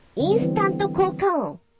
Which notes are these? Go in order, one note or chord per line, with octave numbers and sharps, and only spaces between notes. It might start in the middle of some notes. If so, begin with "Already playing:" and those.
D3
G3
C4
B3
E3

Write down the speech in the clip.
インスタント効果音、